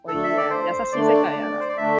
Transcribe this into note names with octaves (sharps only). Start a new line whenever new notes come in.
D3 A3 D4 A4
E5
D5
C5
D3 A3 D4 D5
C5
D5
D3 A3 D4 E5